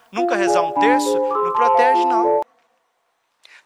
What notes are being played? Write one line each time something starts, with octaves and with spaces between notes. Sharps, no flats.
F4 F5
G#4 D5 G#5
D4 G#5 B5
G#4 C5
D6
G#4 C6 E6
A5 C6
C5
F5 A5
F4
A4 D5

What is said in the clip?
Nunca rezar um terço, não protege não.